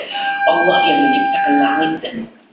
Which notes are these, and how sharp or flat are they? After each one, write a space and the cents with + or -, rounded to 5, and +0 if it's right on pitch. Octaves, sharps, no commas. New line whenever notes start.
G5 +25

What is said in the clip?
Allah yang menciptakan langit dan